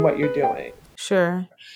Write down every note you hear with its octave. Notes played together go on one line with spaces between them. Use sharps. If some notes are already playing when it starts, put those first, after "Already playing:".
Already playing: G#4
B4
G5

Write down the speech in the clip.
what you're doing. Sure.